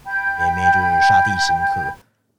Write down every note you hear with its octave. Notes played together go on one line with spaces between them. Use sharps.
G5 B5 G6